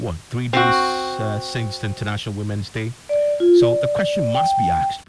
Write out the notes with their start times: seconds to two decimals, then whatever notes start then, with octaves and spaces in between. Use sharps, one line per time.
0.53 C4 F#4
3.09 D5
3.40 F4
3.62 D5
4.35 G5